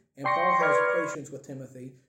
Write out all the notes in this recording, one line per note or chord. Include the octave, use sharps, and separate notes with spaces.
D5 G5 C6 C#6 A#6 C#7
B4 D5 C#6 F6 G#6